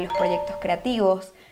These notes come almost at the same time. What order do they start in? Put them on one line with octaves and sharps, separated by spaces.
A#5 D5 A5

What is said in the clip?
los proyectos creativos,